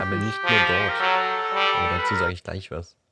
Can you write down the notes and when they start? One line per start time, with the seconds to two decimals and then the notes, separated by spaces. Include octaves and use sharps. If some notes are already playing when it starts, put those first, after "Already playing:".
Already playing: G4
0.45 F3
0.89 A#4
1.00 F#3 A4
1.54 G3
1.98 B4
2.08 A#4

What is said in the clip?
Aber nicht nur dort. Aber dazu sage ich gleich was.